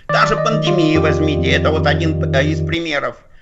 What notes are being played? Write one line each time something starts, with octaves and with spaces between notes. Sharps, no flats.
D#3 D5
D#5
D#3
F4
F2 G4
F2
D#3
D#3